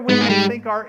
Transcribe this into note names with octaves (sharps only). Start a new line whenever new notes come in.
G#2 B3
G#3
G3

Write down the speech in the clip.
we may think our